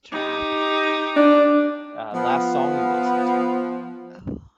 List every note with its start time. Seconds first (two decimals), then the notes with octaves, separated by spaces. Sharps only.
0.12 D#4 G4
1.16 D4
2.13 F3 B3